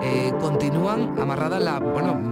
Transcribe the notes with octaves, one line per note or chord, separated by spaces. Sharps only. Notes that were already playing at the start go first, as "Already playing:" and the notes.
Already playing: F2 G3
D3
D3
A3
F2
D3
F3 A3
C3
A3
D3 F4
C3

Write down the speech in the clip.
continúan amarradas la, bueno,